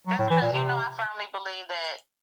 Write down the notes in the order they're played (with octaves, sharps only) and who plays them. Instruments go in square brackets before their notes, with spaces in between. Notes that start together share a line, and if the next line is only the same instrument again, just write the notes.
[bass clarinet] F#3
A2
E3
A#2
C3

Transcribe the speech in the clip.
just because you know, I firmly believe that